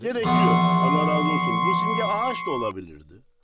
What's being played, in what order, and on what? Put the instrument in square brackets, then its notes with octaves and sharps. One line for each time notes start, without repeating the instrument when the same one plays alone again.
[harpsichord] A#1 E2 B3 [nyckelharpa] C6 C#6